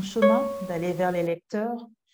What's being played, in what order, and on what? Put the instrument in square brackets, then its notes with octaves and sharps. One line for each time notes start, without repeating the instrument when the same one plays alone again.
[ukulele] C#5